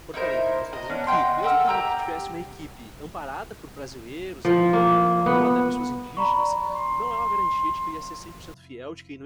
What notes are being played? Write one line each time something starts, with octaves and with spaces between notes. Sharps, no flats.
D#4 E4 A#4 C5
D#5 A#5
B3 C#4 D4
D#5 F#5 G5 C6
A4 A#4 F#5 E6
G4 A#5 E6
F3
A#3
B3
D5 A#5 B5 C#6
C6